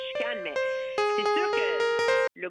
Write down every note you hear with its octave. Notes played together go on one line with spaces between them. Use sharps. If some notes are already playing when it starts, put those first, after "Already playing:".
Already playing: C5
D5
C5
G#4
G#4
A#4
A#4
A#4
C5